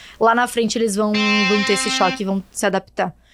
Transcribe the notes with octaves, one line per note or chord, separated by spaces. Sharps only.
C4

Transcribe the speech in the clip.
Lá na frente eles vão, vão ter esse choque, vão se adaptar.